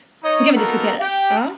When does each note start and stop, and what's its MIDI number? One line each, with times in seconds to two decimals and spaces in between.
0.23 0.49 63
0.23 0.49 73
0.23 0.49 75
0.55 0.93 58
0.55 0.93 59
0.55 0.93 63
0.55 0.93 66
0.55 0.93 69
0.55 0.93 70
1.01 1.35 67
1.01 1.35 79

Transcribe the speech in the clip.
så kan vi diskutera det. Ja.